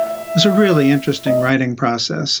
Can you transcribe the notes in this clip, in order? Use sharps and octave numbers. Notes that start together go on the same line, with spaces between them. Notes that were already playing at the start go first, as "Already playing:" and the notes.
Already playing: E5
D#5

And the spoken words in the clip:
was a really interesting writing process.